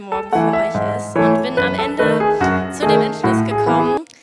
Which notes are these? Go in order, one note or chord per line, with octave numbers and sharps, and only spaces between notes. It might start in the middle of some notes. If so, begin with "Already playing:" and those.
A4
E3 A3 F#5
E5
G#2
E3 A3 C#5
F#2 B4
A4
D#3 A3 B4
G#4
F#2 F#4
D#3 A3 G#4
A2 F#4
G#4
E3 B3
G#4